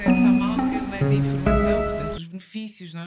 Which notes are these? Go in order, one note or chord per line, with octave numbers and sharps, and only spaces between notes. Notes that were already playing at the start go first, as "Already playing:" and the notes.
F#3 B3 D#7
C4
C#3
B1 G#3 E5